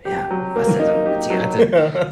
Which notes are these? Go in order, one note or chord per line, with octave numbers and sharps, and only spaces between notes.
G4
F#3
A#3
D#4
G4
F#3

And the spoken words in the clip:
Ja, was denn so eine Zigarette?